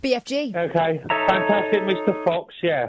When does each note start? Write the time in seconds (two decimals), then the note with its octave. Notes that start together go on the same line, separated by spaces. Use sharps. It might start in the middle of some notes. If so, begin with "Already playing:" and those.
1.10 D#4 A4 C#5 E5 A#5